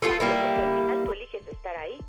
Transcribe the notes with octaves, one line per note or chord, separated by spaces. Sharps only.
A3 F4 G4 A4
G3 A#3 E4